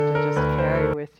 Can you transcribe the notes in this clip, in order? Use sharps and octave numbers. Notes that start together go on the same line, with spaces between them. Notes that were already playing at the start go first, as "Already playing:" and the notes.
Already playing: D3 A4
A#4
D2 B4
C5
A4